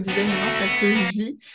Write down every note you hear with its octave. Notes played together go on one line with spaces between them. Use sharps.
B3 D4
A3 F#4
B3
A#3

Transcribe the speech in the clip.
design humain, ça se vit.